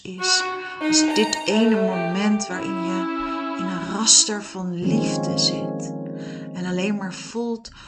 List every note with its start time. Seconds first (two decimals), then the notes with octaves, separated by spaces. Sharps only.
0.19 F#4
0.80 D#4
1.10 A#5
1.52 A3
1.92 G4
2.49 C#4 E4
4.82 D#3 F3 G#3 A#3 C4 C#4